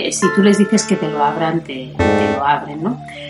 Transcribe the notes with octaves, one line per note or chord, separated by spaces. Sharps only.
A4 C6 F6 A6
A3
F2 G#2 A3 D5 G5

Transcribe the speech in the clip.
si tú les dices que te lo abran, te, lo abren, ¿no?